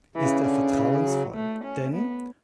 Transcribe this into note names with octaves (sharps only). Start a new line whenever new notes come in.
C#3 E3
D3
E3
F#3
A3
C#4
B3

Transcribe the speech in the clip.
ist er vertrauensvoll? Denn